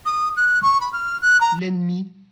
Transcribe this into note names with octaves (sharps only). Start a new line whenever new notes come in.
D#6
F#6
C#6
B5
F6
F#6
A#5